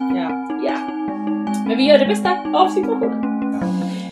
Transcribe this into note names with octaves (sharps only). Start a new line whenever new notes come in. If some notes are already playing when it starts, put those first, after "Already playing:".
Already playing: C4 G#5
C4
C4
D#4
D#4 G#5
D#4
G#3
D#4
G#3 G#5
C4
G#3
G#3
G#3 G#5
D#4
D#4
C4
A3
C#4
C#4
F#3
F#3